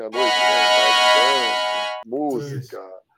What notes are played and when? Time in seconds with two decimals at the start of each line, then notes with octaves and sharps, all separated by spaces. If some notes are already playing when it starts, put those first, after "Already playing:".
0.16 D#5 F#5 G#5 B5 C#6 F6